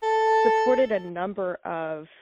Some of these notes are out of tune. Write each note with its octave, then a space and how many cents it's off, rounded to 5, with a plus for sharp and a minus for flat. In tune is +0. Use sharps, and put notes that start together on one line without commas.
A4 +5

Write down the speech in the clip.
supported a number of